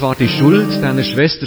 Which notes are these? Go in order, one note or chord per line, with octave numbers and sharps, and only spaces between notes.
D3 D#3 F3 D#4
G3 D#4 D5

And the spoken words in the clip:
war die Schuld deiner Schwester